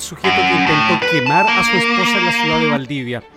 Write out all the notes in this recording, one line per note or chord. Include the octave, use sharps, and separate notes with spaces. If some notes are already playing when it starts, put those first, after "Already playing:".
F#2
A2
B4
A5
A#3